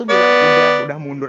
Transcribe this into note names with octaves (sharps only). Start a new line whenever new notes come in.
B3 D5